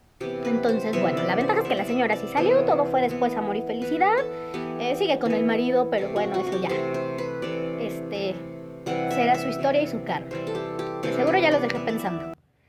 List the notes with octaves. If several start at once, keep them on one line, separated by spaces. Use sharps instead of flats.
C3 E3 B3 G4
B4
C5
C3 E3 B3 E5
D5
C5
C3 E3 B3 E5
D5
E5
D5
C3 E3 B3 C5
E3 B3
E3 B3 B4
A4
E3 B3 G4
E3 B3
C3 E3 A3 G4
F#4
F#4
F#4
G4
C3 E3 A3 C5
C5
B4
C3 E3 A3 D5
C3 E3 A3
C3 E3 G3 F#5
E5
E5
C3 E3 G3
C3 E3 G3 C5
A4
G4
G4
C3 E3 G3 G4
B4
D5
E3 B3 E5
D5
E5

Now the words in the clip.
Entonces, bueno, la ventaja es que la señora sí salió, todo fue después amor y felicidad. Eh, sigue con el marido, pero bueno, eso ya. Este será su historia y su karma. De seguro ya los dejé pensando.